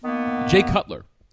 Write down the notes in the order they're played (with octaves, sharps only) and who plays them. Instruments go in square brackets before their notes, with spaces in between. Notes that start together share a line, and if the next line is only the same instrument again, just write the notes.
[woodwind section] D#3 A#3 B3